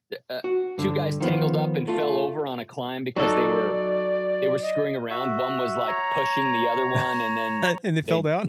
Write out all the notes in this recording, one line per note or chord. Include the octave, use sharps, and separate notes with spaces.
F#4
G2 D3
D#3 F3 B3
A3 F4
F#3 D#4 A4 D5
D#5
F#4 E5
C#5 A#5